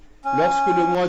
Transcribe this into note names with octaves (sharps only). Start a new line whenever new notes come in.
C#4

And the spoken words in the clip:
lorsque le mois